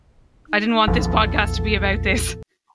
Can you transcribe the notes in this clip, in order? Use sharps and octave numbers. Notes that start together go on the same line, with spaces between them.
D#4
A#1 E2 F3 A4